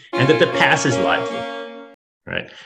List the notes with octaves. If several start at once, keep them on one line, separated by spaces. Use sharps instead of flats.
C#4 F4
A#3 C#4
A#3 C#4
A#3 C#4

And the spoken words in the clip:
and that the past is lively right